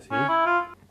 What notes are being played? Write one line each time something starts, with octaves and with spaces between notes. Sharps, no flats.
C#4
E4
F4